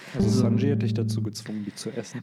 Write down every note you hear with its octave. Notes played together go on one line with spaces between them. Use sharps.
A2 G3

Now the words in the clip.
Also so. Sanji hat dich dazu gezwungen, die zu essen.